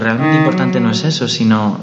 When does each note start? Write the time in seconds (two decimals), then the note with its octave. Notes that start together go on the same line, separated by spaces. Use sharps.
0.19 D#3
0.49 F#3